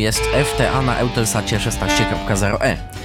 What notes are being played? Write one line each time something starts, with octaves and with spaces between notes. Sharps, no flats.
B2 A4
D3
C#3
G2
G2
D4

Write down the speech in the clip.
jest FTA na Eutelsacie 16.0e.